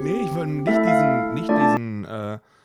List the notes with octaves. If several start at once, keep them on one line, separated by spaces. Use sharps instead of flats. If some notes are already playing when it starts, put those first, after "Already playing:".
Already playing: C4 G4
A3 E4 A4 E5
F5
A3 D4 F4 A4 D5
A5